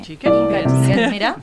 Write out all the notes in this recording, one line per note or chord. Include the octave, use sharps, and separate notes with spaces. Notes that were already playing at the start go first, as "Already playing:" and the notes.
C2 D5
C3